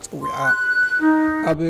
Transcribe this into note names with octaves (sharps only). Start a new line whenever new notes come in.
C6
F#6
D#4